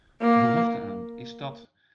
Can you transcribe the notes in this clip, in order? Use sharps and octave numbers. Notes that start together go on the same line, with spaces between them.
A#3